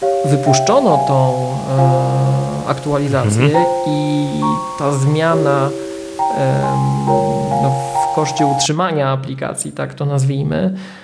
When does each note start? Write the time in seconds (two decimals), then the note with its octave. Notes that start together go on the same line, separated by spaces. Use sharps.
0.02 G4 C#5 F5
0.46 E5 G5
0.90 F5 G#5
1.78 F4 C5 F5 G#5
3.54 F4 C5 G5 A#5
4.42 A#5 C#6
5.30 E4 G4 C#5
6.19 G5 A#5
6.63 G#5 C6
7.07 F4 A#4 C#5 G5 A#5
7.51 F5 G#5
7.95 G5 A#5
8.39 F5 G#5